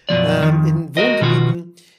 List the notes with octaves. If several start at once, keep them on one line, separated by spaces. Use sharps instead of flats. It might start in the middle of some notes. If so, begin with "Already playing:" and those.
F#2 B2 F3 D5
F2 D#3
F#4 A#4 D#5
B2 D#3 F4 F#4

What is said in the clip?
ähm, in Wohngebieten